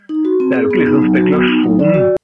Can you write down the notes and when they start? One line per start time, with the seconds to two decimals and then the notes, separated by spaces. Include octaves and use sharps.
0.09 D#4
0.25 F#4
0.40 C4
0.56 G#4
0.71 B3
0.86 D#4
1.02 F#3
1.17 F#4
1.33 B3
1.48 D#4
1.63 F#3
1.79 D5
1.94 F#4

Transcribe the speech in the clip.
Det er jo ikke liksom spekulasjon